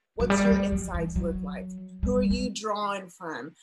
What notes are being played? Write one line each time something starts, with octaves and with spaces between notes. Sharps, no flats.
F#3
G3
G3
F#3
E3
F#3
G3
G3